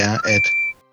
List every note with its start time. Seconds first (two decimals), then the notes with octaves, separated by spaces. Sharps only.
0.17 E6
0.23 F6
0.29 D7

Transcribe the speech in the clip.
er, at